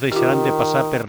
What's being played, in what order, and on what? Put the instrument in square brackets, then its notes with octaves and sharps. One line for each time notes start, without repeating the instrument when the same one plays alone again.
[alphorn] D#3 [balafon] F4 G4